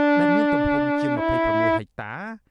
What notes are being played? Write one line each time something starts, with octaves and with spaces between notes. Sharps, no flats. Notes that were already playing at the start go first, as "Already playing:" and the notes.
Already playing: D4
E4